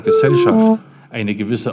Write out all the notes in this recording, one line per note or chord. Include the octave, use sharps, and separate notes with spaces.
A4
F4
A3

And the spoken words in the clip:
Gesellschaft eine gewisse